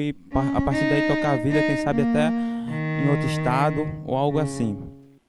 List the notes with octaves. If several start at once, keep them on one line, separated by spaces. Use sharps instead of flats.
C#4
D#4
D#4
A#3
D#3
C#3